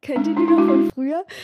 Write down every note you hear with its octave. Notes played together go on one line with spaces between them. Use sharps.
G#3 D4
D4 E4
E4
G#3 D4 F#4
E4